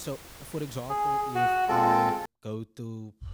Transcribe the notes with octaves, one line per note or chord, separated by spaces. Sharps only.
G#4
F#4
G#3 C4 F4 A4